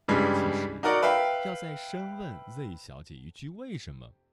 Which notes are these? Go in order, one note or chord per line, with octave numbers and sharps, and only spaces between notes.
G2 C#3 E3 G3 G#3
D#4 F#4 A#4 D5 F#5
B4 E5 F5 G5